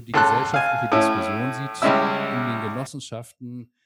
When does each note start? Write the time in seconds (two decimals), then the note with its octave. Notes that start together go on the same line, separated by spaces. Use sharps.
0.14 C#2 A4 C6 F#6
0.54 F5 G#5
0.92 A2 C#4 E4
1.82 C#2 G3 G#3 C#4 E4 E6